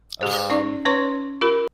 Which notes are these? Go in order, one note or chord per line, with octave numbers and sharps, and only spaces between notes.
G4 G#4 C5
C#4 D#4 D5 C#6
C#4 B4 C#5 C6 C#6
F4 G4 A#4 B5